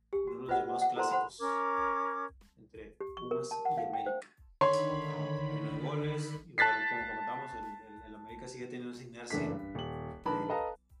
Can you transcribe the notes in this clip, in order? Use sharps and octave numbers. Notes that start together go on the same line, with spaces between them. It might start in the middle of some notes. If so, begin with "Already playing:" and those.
G4
F#4
F4 B4 C5 D#5 F#5
F#5
E4 A4 A#4 C5 A#5 C6
C5 F#5 B5 C6
C#4 A#4 D6 G#6
G4
C#6
A#4
A5
F#5
F5
G5
C5
D3 D#3 C#5 B5 C6
A5 F#6 A6 B6 C7
F#1 E2 A3 D4 B6
G2
D#1 F#7
A#1 D#3 A#4 B4 A5 B5
A4 B4 D#5 F5 A5 A#5